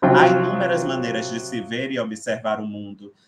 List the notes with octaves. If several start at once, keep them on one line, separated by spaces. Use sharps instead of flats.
C3 F3 F#3 C4 F4 G5